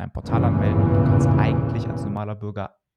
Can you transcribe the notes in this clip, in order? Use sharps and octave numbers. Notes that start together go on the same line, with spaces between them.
G#1 E2 G2 A#2 C#3 E3